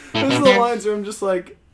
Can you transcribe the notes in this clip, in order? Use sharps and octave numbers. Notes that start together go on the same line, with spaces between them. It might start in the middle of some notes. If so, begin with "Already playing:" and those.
A2
B2
G3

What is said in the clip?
those are the lines where I'm just like,